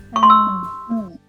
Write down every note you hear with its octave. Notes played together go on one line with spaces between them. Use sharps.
C#6
C6
E6